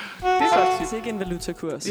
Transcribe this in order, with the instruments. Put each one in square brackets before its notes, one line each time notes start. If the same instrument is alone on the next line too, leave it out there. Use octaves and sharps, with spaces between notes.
[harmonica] F#4
A4
F4
F#4